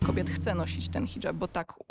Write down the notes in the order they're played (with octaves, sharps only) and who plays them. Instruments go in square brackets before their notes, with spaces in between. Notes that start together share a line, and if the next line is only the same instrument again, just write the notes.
[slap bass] F2 D#3 C#4